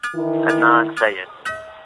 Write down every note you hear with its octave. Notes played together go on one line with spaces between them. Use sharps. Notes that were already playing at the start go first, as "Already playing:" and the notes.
D#3 E3 E4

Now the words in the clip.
Adnan Sayed.